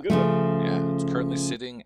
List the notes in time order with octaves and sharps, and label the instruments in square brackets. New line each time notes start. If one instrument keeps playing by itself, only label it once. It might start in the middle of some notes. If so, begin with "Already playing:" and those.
[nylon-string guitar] C#3 F3 A3